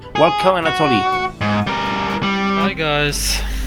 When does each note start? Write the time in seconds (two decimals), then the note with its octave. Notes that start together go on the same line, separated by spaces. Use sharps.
0.16 G#4
0.66 F#4
1.41 G#2
1.67 G3 A#4
2.23 G3